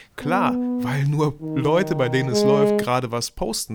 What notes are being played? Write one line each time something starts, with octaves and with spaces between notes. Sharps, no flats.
B3
D#3
G#3